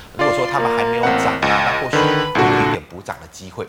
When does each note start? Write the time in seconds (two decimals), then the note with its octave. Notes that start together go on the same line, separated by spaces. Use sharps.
0.19 F4 D5 C6
0.56 A#3
1.03 A1 C4 F#5
1.42 C#2 D#5
1.93 D3 D#3 B4 B5
2.35 C2 A#2 D3 F#4